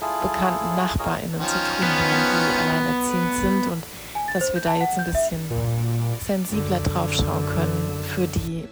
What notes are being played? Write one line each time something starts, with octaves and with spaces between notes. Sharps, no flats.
E4 F4 G#4 A4
F4 G#4 A#4 C#5 D#5
D#3 F3 C#4
B3
G#5
A6
C5
G6
A5
F#5
G6
E5
A#2
F#2 D3